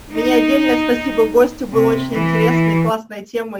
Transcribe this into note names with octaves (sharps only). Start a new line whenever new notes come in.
D#4
C3
E3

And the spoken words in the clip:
Мне отдельное спасибо гостю, была очень интересная и классная тема.